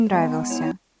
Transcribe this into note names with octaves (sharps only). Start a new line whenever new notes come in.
G#3 B3
E4 C#5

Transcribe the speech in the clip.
нравился.